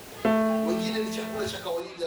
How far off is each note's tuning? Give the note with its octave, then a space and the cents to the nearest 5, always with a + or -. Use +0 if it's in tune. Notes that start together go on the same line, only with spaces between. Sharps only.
A3 +0